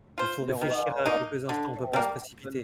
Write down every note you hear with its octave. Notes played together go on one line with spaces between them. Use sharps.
F4 C5
D#3
A#3 D#4
D3
G3 A#3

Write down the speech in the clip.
Il faut réfléchir à quelques instants. On peut pas se précipiter.